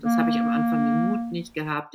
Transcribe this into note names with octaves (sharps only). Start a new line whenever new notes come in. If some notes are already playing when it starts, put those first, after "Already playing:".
A#3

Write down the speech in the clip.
Das habe ich am Anfang den Mut nicht gehabt.